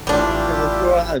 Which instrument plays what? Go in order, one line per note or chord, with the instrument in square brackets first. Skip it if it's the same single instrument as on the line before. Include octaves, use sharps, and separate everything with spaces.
[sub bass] A1 [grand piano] A2 E3 [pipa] G3 D4 [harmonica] F4 G4 E5